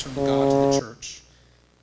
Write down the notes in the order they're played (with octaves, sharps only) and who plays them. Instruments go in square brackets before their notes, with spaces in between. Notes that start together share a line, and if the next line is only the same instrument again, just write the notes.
[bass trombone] C#3